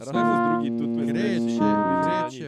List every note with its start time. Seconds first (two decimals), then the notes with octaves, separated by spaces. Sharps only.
0.15 A#2 F4
1.59 G#2 D#4
1.76 G#2
1.84 F#2